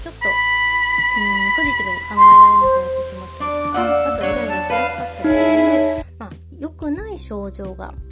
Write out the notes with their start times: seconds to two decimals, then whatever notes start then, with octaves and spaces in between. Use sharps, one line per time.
0.23 B5
2.17 C6
2.61 C5
3.40 D4 D6
3.74 A#3 D5 F#5 E6
4.21 F#3 D4 C#5
4.48 A5
4.70 B4 F5
5.24 D#4 E4 G#4 C#5 A5